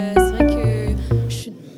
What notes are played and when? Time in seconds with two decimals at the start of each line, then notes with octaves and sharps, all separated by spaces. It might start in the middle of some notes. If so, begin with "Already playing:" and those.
Already playing: G3
0.16 A#1 F#4 F#5
0.40 A#1 D4 D5
0.64 A#2
0.87 C2
1.11 A#2